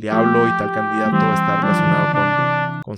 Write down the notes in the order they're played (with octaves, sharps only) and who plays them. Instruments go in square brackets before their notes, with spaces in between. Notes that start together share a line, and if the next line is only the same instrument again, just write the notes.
[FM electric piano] F3 A3 [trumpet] G4
[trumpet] G4
[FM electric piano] A3
[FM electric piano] E3 G3 [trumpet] C4
[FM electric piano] G3 [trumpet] D4
[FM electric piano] F3
E3
D3 F3
[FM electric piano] C3 E3 [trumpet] D4
[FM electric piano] C3 E3